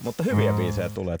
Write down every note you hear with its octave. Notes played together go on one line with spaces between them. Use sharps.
G#2